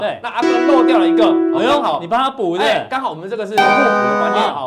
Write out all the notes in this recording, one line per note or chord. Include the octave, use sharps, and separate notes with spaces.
E4 F#4
G#3 B3 F#5 G5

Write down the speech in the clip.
对，那阿哥漏掉了一个，哎呦，好，你帮他补的，刚好我们这个是互补的观念哈。